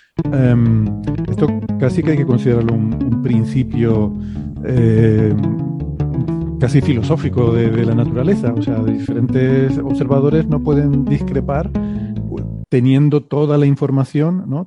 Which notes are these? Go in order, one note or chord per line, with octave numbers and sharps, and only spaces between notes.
E3
A1 D3
A1
A1
G#2
A1 D3
E3
G#2 F#3
G#3
G#2 A3
A3
G#2 G#3
D2 F#3
D3
C#3
E3
C#3 G#3
D2
C#3
D2
C#4
C#3 B3
G#3
C#3 A3
E1
D3
A3
E1 G#3
E1
D2
D2
E1 E3
E1 D3
C#3 E3
D3
C#3 E3
C#3
D2
D2 D3
E3
D2
E3
D2
C#3
F#2 F#3
C#3
F#2
D3
F#1 E3
F#3
C#3 G#3
E3
F#3
C#3
D3
F#1 E3
E3
C#3
A3
A2 B3
D4
A1 C#4
B3
A2 C#4
A2 C#4
A1 B3
A1 B3
A1 C#4
A1 C#4
B2 B3
C#2 A3
C#2 B3
C#2 C#4
C#2 B3
G#3
C#2
F#3
C#2
C#2
A1 G#3
A2
A1
A1